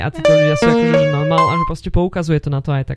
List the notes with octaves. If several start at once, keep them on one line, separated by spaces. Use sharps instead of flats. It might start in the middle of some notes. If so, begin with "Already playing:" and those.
D5
A#3
C#5
C6